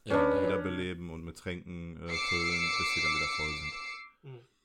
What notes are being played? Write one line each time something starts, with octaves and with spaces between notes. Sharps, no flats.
C#4 D4 B4
D6 E6 C7 C#7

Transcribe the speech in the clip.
Ja, genau. ja. Wiederbeleben und mit Tränken äh, füllen, bis sie dann wieder voll sind. Hm.